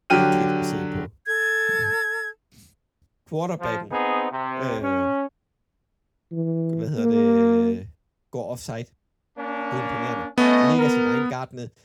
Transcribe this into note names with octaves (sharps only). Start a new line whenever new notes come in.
D3 F#3 G4 G5 F6 D#7
A4 G#6
F3
B3 C4 D#4 G#4
C3
C#4
E3
A#3
A#3 C#4 D4
A3 B3 C#4 D#5
A#4